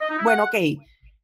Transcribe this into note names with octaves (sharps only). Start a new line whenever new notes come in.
D#5
D#4
E4
F#5